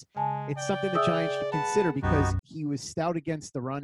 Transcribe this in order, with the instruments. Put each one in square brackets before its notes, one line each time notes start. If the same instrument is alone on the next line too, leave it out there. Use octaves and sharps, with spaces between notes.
[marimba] C#3 G#5 A5 [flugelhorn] G#3
[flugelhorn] D5 [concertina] G5
[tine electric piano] G#4 [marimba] E5 D#6 E6
[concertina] B4 F#5 [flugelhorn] A5
[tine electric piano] B1 F#2 [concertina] B3 D#4 F#4 [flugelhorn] G4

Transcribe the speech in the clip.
it's something the Giants should consider because he was stout against the run.